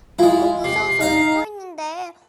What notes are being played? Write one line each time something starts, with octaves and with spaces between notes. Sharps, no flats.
G#3 E4 F4
C3 C7
D#4 F5 A#5